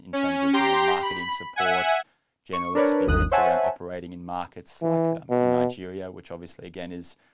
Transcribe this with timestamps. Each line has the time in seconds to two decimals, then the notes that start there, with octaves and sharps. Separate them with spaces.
0.13 C#4
0.53 G4 G5 A#5 C6
1.02 B5
1.56 E5 F#5 G#5
2.53 C#6
2.75 D4 A#4 B4 C#5 D5
3.07 G1 D#2 D#6 F#6
3.31 C5 C#5 E5 F#5 G#5 A5
4.82 E3
5.30 B2